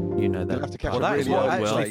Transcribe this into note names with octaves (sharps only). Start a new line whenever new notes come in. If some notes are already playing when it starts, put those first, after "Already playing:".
Already playing: G2 F3
F4